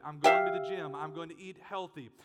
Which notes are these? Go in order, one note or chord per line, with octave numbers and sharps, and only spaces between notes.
G4 E5 F5